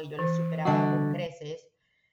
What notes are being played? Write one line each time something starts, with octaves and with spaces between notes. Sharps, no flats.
E3
D3 G3 F#4 D#5 A5